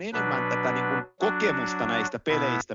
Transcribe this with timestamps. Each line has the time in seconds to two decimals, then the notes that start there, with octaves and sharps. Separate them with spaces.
0.13 B2 F#3 D4 B4
1.20 F#3 D4 F#4
2.28 B2 B3 E4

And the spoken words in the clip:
enemmän tätä niin kuin kokemusta näistä peleistä,